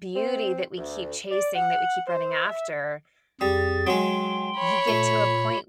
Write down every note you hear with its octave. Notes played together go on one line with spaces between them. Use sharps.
C4
D2
D5
F#5
C5
E5
F2 G3 G#4 A6
F#3 G#3 G5 C6
C#5 B5
A#2 A3